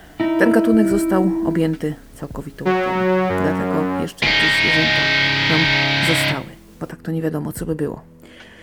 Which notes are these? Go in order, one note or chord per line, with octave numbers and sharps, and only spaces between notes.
D#4 E4
F#3
F#2
C#3 D#4